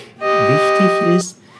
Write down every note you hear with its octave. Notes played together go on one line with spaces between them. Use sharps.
G4 D#5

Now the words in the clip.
Wichtig ist,